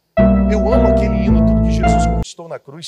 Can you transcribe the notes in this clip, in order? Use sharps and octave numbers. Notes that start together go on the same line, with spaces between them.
B1 B2 G3 A#3 E5
B1 B2 G3 A#3 E5
A#1 A2 E3 A3
A#1 A2 E3 A3 F5